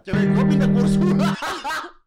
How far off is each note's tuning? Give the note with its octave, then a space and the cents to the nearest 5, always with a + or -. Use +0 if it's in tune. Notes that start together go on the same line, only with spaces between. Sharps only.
D#3 +0 G3 +0